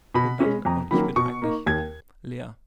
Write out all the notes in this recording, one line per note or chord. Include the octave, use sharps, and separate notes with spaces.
B2 B5
G#3 C#4
F2 A#5
D#3 F#3 A#3 C#4 B5
B2 C#6
A#3 D#4
D#2 G#6